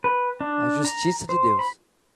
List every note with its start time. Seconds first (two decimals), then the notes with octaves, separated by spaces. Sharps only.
0.04 B4
0.41 D4
0.85 A#5
1.29 C5
1.59 B5